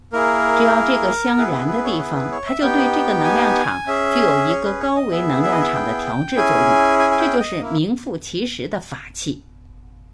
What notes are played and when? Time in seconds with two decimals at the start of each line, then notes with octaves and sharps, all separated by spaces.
0.13 A#3 E4 G#4 A#4
1.37 B3 E4 G#4 B4
1.53 B4
1.68 B4
1.84 C#5
2.00 B4
2.16 B4
2.31 C#5
2.46 E5
2.62 B3 D#4 G4 G5
3.24 G#5
3.87 C#4 G#4 E5
4.49 C#5
4.64 B4
4.80 C#5
4.96 D#5
5.11 B3 E4 G#4 E5
5.43 E5
5.52 D#5
5.61 E5
5.74 G5
6.36 C#4 E4 G#4 G#5
6.99 G#5
7.11 G#5
7.19 G5
7.40 D#5
7.61 A#3 E4